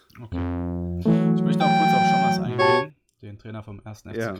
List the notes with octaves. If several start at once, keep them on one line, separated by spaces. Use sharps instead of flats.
F2
E3 F#3 A3
G5
B2
F#4 G4 C#5 A5